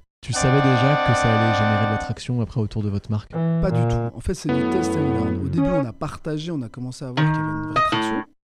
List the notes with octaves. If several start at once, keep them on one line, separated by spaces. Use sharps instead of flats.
C4 D4 D5 D#5 F#5
E3
A#2
F#2 A2 B3
C#4 D#6
D#3
D#5
A2